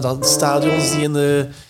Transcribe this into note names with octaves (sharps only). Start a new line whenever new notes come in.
D3 D#4 C5 C#5
F2 E4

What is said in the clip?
Dat stadions die in de